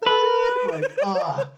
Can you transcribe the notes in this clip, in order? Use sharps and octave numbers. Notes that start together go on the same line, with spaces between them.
B4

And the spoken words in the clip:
Like, ah.